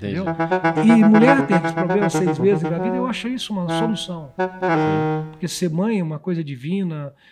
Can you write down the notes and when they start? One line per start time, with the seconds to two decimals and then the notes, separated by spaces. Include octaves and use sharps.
0.26 E3
0.39 E3
0.51 F#3
0.64 E3
0.76 D#3
0.89 E3
1.01 E3
1.14 E3
1.20 D#3
1.26 E3
1.38 C#3
1.51 E3
1.64 E3
1.76 E3
1.89 F#3
2.01 E3
2.13 D#3
2.26 D#3
2.39 B2
2.51 D#3
2.63 D#3
2.76 F#3
3.63 E3
4.39 F#3
4.62 F#3
4.69 E3
4.75 D#3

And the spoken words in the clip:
entendeu? E mulher tem aqueles problemas seis meses engravida, eu acho isso uma solução. Sim porque ser mãe é uma coisa divina,